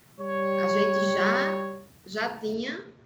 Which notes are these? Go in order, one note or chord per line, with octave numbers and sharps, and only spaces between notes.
G3 C#5